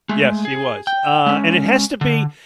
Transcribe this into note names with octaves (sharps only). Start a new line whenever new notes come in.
G#3 A3
G#4
G5
G#3 C#4
D3